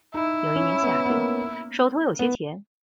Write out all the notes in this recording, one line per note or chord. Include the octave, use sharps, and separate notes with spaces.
D#4 E4
C#4
B3
B3
A#3
B3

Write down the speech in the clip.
有一年夏天，手头有些钱，